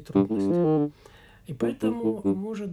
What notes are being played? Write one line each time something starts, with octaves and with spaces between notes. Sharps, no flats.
G2
A2
G2
F3
D#3
D3
A#2
A2
A2
G2